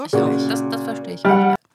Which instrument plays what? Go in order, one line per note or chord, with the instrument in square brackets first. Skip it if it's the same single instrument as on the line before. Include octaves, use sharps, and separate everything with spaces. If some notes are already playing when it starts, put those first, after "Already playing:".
[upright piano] A#2 C#3 F#4
[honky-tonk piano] G3 F#5 [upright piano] F6